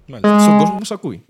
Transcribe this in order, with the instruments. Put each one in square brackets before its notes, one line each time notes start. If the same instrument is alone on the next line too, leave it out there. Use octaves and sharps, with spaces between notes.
[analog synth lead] G#3